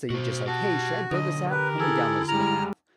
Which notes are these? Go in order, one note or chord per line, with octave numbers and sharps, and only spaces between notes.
B2 F#4 C5
F#4 G4 A5
B1 D3 D#5
G4 A#4 B4
E4 G#4 A4
G3 G#3 A#5 F6